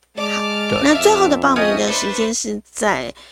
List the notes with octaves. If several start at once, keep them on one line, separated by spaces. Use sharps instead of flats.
G#3 D5 A5 D6 F6
F2 E5 F5
C#4 D#4 D#5 E5 D#6
A3 D4 B4 C5